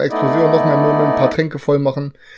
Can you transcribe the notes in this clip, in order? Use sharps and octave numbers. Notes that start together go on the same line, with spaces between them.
A3 B3 D#4 E4 D5 D#5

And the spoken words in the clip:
Explosion, noch mehr Murmeln, ein paar Tränke voll machen.